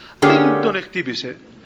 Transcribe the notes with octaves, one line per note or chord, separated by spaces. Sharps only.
D3 A#3 C#4 G4 G#4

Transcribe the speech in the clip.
δεν τον εκτύπησε